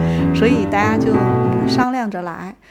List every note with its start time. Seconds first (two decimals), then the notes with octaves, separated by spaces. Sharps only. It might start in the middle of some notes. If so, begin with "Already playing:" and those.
Already playing: E2
0.19 F#2
0.50 G2
0.82 A2
0.98 C3
1.14 B2
1.30 A2
1.46 A2
1.62 C3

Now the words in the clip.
所以大家就嗯商量着来。